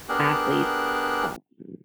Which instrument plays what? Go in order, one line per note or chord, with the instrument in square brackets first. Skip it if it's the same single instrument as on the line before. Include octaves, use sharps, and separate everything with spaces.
[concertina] B3 D4 G4 G#4 A#4 F#6